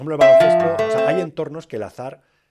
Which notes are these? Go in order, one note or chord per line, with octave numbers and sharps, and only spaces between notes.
C4 E5
F3
G2
A3
C4